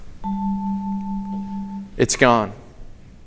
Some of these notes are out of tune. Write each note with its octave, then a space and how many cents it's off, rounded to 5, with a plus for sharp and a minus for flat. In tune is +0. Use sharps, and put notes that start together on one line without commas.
G3 +10 A5 +5